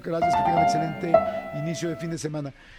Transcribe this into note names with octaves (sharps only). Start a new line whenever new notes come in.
F5
A5
G5
F5
E5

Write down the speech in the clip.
Gracias, que tengan excelente inicio de fin de semana.